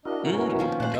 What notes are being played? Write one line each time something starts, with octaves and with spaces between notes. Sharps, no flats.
D4 E4 F#4 A#4 D#5
B2 C#4
D#3 F3 A#3
A#2 A3 C5 F#6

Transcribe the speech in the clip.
Mm, okay.